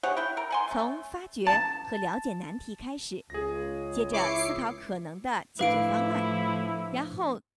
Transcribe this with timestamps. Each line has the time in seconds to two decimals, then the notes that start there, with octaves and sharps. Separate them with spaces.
0.03 G4 G#4 C#5 F#5
0.17 E4 E5 G5
0.37 A#4
0.50 F#5 G#5 C6
0.68 A3 C#4
1.47 A5
3.30 C#2 G#4 A#6
4.12 E4 C#5 D6 C7 C#7
5.59 A2 F3 D4 E4 B4 F5 D7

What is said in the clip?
从发掘和了解难题开始，接着思考可能的解决方案，然后